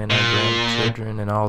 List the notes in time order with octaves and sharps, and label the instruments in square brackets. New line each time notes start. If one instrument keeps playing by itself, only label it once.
[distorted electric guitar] A#2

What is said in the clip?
and our grandchildren and all